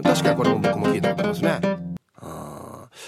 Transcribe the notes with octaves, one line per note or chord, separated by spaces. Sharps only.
F2 D#3 D4 F4
A#3 D4
G#3 C4
G3 A#3
G#3 C4
G3 A#3
G3
G#3
G3
G3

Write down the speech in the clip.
確かにこれも僕も聞いたことありますね。あ